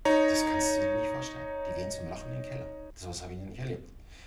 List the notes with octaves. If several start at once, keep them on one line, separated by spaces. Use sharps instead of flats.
D#4 C#5 A#5